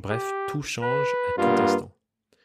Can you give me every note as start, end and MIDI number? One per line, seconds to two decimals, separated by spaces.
0.11 0.55 67
0.82 1.33 71
1.38 1.76 43
1.38 1.76 58
1.38 1.76 59
1.38 1.75 65